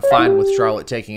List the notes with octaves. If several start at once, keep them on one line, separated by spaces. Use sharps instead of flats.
C#5
F5
E4
G4